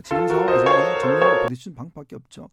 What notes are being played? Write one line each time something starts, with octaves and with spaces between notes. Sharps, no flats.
F4 A4
F#4 A#4
C5 D#5
C#5 F5
A#4
A4 C5
A#4 C#5